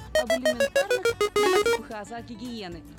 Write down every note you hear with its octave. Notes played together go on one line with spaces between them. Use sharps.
D#5
E5
D#5
C#5
C#5
B4
A#4
G#4
G#4
F#4
G#4
A#4